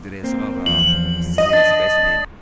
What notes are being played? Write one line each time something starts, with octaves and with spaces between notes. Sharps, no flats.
A#3 C4
E2 F3 F#7
D#5
D4 A6